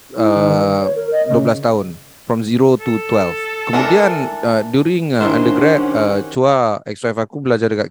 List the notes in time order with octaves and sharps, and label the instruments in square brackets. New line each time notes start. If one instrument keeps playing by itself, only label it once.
[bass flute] E4
D#3
B4
C#5
A#4
D#5
C#3
[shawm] A4
[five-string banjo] E3 D4 A#4
[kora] D#3 E3 [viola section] C#4 G4 F#5 [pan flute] D4 [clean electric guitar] C5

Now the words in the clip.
uh, 12 tahun from 0 to 12 kemudian uh, during uh, undergrad uh, Chua ex-wife aku belajar dekat